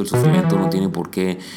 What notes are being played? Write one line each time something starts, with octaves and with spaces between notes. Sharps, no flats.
B2
D#3
F#3
E3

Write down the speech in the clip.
El sufrimiento no tiene por qué